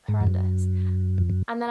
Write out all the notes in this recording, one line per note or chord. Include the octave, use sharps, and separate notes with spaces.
G#2
F2
F#2
F2
F#2